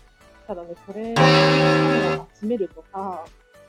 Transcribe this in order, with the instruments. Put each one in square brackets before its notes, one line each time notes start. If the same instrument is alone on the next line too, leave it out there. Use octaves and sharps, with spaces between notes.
[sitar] D#2 C4